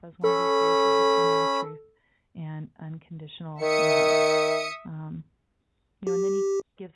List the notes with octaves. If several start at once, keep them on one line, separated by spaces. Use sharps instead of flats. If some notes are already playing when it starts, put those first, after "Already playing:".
C#4 A4 B5
D#3 E5 D#6 C#7
G4